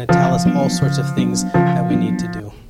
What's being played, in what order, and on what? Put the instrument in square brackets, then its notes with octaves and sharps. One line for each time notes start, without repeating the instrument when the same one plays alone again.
[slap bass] C#3 [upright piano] F3
[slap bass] F#3 B3 D4
C#3
F#3 B3 D4
[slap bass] C#3 [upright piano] F3
[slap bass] F#3 B3 D4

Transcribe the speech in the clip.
to tell us all sorts of things that we need to do.